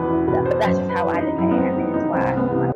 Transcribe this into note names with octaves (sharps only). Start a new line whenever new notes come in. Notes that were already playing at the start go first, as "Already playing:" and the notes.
Already playing: E2 B2 B4
E4
B2 B4
C5
F#2 C5
B4
E3
D#4
F#2 E4
B3
C4
E3 D#4
D#4
C2 C4
B3
C3 E3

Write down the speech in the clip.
But that's just how I look at it, and this is why I feel like